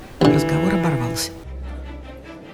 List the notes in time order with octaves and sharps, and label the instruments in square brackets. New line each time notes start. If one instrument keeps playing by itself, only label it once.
[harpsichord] D#2 D3 [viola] E3